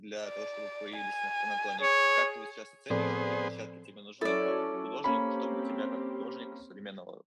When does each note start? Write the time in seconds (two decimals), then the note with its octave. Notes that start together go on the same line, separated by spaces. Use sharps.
0.24 D5
0.97 G#5
1.82 G#4 C#5
2.90 A2 F3 B3 C4 G#4 A4 C5 D5
4.21 F#3 C#4 E4 A4 D5
5.04 A#3 C4 C#4 G4 B5